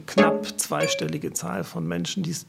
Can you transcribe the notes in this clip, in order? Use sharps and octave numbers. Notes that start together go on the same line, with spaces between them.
G#3 A3 D4 G#4 C#5
C#5 D7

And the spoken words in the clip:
knapp zweistellige Zahl von Menschen, die es